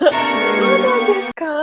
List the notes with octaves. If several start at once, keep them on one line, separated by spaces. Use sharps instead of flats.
A#3 B3 D4 G4 A#4 E5 C#6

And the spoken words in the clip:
うん。そうなんですか？